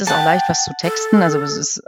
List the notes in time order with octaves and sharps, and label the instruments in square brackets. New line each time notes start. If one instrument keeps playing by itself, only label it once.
[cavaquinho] F#5 A5 [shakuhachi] G5
[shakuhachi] A4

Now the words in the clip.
es auch leicht, was zu texten. Also es ist